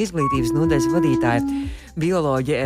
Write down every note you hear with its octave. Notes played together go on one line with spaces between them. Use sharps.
C#6
E4
C#4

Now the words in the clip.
izglītības nodaļas vadītāja bioloģe